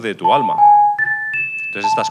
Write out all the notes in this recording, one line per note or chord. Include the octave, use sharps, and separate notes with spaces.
A5
G#5
A6
E7
A5